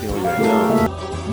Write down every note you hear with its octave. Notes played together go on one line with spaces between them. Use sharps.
F5
A3 C4 E4 F#4 A4 A#4
G#4
C#3 A#3 F4 A4 D#5 E5